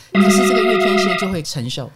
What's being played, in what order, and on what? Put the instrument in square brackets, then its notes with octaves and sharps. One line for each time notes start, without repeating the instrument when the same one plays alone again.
[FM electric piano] G3 G#3 [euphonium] F#4 [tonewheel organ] E5 F5 D#6